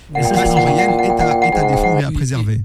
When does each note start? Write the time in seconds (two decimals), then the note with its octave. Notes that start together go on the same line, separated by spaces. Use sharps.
0.14 A#2 F#5
0.25 G5
0.36 F#5
0.46 G5
0.57 F#5
0.67 G5
0.78 F#5
0.88 G5
0.99 F#5
1.10 G5
1.21 F#5
1.31 G5
1.42 F#5
1.52 G#2 G5
1.63 F#5
1.73 G5
1.83 F#5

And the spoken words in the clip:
Et la ça, classe moyenne est à, est à défendre et à préserver.